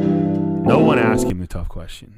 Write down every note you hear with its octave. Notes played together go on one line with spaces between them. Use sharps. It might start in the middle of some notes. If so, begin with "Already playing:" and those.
Already playing: G2 E3 G3 D4
B2 A3 C4 E4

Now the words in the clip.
No one asks him the tough question.